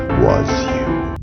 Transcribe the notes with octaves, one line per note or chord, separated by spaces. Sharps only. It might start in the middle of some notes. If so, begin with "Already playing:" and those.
Already playing: E3 C4
C#3 A4
A3
C4 A4
C4
E3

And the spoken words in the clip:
was you